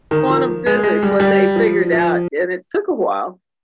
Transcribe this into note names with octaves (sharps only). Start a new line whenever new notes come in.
D#3
F3
G#3
G#3
G3
G3
F3
F3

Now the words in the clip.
quantum physics, what they figured out, and it took a while,